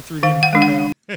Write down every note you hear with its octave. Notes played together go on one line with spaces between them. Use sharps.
D#3 F5
F#5
G#3 D4
F#5